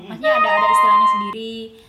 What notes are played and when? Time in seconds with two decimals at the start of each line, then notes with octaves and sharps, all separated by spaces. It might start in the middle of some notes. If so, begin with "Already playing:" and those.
0.24 D#5
0.35 D#6
0.46 A#5
0.57 C6
0.68 C6